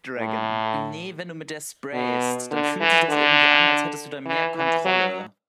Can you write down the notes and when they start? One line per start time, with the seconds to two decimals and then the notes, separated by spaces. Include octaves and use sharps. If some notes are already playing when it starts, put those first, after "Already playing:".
0.18 A2
1.93 B2
2.51 D3
2.80 E3
3.10 D3
4.25 E3
4.55 E3
4.85 F#3